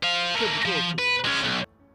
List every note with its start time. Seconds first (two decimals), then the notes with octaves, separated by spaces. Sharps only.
0.03 C5 F5
0.34 A3 A#3
0.65 F3
0.99 B4
1.25 G#3 C#4
1.44 B1